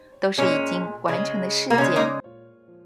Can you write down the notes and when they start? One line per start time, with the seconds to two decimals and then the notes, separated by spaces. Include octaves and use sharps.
0.38 A#2 G#3 C#4
1.08 C#3 G#3
1.70 A#3
1.78 C#3 C#4
1.81 G#3
1.96 A#3 D#4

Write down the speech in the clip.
都是已经完成的事件。